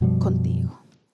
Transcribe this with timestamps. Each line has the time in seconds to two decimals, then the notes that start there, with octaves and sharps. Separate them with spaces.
0.01 F#2 B2 F3 G3